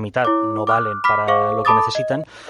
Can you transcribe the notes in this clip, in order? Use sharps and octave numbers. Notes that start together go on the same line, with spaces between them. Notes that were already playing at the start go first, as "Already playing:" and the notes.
E4 C#5 D6
D6 F6 F#6
B5 D6 F6 B6
G#4 C5 F5 C#6 D6
A4 A5 B5 D6 D#6 A6
D#5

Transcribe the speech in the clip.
mitad no valen para lo que necesitan